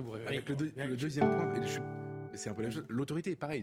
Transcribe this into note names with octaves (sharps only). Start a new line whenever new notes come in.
A2 D3 G3 A3 G4 F#5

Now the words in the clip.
vous avec le, deux- le deuxième point, et je suis c'est un peu la même chose. L'autorité, pareil.